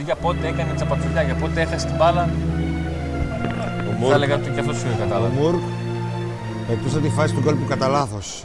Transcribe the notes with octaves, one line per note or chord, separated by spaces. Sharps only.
D#2 C#3 E3 E5
F#5
F5
A#2 F3
F#5
F5
E5
A5
A2 F3 A#5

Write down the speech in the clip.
για πότε έκανε τσαπατσουλιά, για πότε έχασε την μπάλα ο Μουρκ, Θα έλεγα ότι και αυτός σου κατάλαβε. Ο Μουρκ, εκτός από τη φάση του γκολ που κατά λάθος